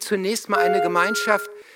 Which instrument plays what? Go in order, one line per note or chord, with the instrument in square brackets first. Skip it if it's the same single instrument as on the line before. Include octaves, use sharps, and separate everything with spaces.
[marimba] G#4 F#6 [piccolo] F5
[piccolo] F6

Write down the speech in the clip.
zunächst mal eine Gemeinschaft,